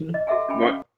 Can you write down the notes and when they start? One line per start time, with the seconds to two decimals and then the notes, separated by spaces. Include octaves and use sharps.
0.14 D#5
0.27 F#4 A4 D#5 E5 F#5 G#5
0.48 C#4 A4 G5 G#5 B5
0.63 C#4 F5